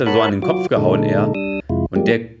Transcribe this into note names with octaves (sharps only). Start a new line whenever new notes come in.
A#4 C#5 F#5 A5 B5 F#6
F#3 F4 F#4 D6
A#2 D3 G#3 D#4 A4
G3 D4 D#6 E6
F2 C3 G#3 E4 F4
F3 G3 G#3 A#3 G4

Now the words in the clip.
er so an den Kopf gehauen, er. Und der